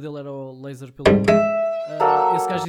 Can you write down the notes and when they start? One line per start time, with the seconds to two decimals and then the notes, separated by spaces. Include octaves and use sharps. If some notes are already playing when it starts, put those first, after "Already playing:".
1.06 G#2 D3 G3
1.28 G#3 E5
2.00 F#3 A#3 A4